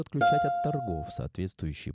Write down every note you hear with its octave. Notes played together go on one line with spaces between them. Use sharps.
F5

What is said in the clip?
отключать от торгов. Соответствующие